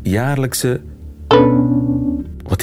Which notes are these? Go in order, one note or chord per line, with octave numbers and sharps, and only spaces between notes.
B2 B3 C#4 D4 A4 B4